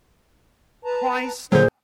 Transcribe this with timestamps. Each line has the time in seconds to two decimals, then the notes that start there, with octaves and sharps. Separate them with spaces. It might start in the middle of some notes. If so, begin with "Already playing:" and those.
0.85 B4 A5 A#5
1.52 A#2 D3 F#3 D4 G#4 C5 G6